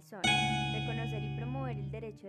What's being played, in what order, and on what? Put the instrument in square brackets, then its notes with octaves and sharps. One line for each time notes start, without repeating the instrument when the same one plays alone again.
[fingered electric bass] C#2 A2 [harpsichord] F#5 G#5